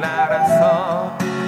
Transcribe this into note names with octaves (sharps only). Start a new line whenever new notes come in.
G5
D#5
G5
E5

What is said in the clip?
날아서